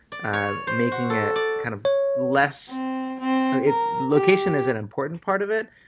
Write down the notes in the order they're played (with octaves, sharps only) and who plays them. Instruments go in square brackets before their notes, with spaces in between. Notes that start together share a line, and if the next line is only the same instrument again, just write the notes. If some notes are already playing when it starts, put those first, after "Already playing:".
[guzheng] D5
C#5
C5
F#4
A4
D5
[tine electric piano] C#5
[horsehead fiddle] C4
C4
A#4
G4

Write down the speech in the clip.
uh, making it kind of less. It location is an important part of it,